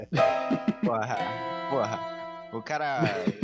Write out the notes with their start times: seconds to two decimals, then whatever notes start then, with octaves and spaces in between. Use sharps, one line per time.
0.17 C4 E4 A#4 D#5 E5 D#6
1.17 F3 E4 F#5 B5